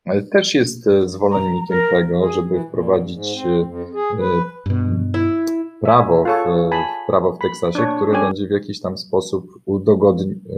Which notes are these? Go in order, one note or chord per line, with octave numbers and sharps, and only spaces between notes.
A#5
A#4
G#4
E3
A#2
G#2
C4
F2
G#4
B4
G2 B2
E4
E5 G#5
F4 G#4 A4 C#5
G#5 A5 B5
B5
D4 C#5
C#4 G4 A4 G#5